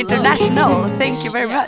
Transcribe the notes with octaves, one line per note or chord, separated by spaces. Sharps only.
A#2 F3 G#3 G#4
G#4
A#2 F3 G#3 G#4
G#4
C#4
A#2 F3 G#3 A#3
C#4
D#3 A#3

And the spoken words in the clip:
international, thank you very Yeah.